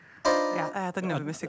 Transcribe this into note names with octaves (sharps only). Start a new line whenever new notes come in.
D4 D#4 F4 B4 C5 D#5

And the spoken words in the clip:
Já, já teď nevím, jestli...